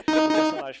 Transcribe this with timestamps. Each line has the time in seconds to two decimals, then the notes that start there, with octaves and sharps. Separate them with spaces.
0.08 D#4
0.30 D#4